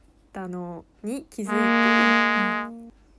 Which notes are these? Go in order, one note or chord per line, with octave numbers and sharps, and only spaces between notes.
G#3 A#3